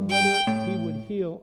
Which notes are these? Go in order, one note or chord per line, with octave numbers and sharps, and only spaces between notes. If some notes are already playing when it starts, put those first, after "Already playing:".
Already playing: G2
G5
A2